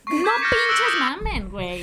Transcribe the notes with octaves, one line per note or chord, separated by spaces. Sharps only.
C#6 C7
D6 G6 G#6 B6
F6 G6 A6 A#6 C#7 E7
A#6 C#7
E6 F#6 C#7 D7 G7
D#6 G6 B6 E7 F#7